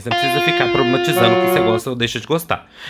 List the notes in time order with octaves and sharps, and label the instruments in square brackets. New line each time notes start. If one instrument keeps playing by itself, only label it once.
[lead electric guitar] F4
[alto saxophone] F#3